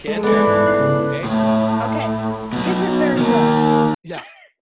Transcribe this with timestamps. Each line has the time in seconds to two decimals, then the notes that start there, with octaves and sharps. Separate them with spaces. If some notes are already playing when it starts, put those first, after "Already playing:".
0.07 G#3 A4
0.23 E3 B3 D4
0.48 G#2
0.66 F#6 C7
0.80 C#3
1.24 A2
2.53 B2 F#3
3.18 D#3 A#3